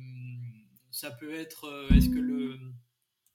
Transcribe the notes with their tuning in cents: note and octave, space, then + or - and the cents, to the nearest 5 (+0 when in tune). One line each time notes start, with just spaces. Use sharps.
B3 +30